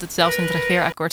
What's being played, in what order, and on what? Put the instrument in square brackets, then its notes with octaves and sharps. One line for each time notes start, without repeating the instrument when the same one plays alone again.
[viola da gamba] A#4 B4